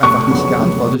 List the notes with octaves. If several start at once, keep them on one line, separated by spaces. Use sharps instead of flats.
F1 C#6
F2 C#3 F#3 B3
F1